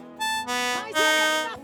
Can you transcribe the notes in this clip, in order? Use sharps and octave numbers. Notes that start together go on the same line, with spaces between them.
A5
B3
D#4